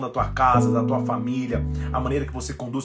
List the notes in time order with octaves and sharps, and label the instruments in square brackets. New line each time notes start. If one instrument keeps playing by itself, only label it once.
[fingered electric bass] G1
[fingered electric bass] A#2 A3 [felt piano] B3 A4
[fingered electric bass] D2 D3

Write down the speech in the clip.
da tua casa, da tua família, a maneira que você conduz